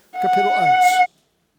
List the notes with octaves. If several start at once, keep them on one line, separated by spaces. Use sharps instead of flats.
F#5